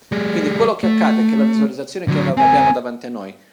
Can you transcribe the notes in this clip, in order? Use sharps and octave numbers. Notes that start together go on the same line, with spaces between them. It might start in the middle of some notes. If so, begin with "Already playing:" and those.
G3 G#4
A3
D3 F#3
C4 A#4 G#5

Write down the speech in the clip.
Quindi quello che accade è che la visualizzazione che abbiamo davanti a noi